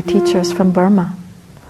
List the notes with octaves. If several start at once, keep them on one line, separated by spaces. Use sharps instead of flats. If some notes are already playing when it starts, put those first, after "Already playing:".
F4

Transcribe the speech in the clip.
teachers from Burma.